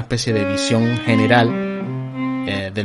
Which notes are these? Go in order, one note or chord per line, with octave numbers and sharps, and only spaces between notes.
C#4
D#4
C4
G3
C3
C4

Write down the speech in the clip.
especie de visión general de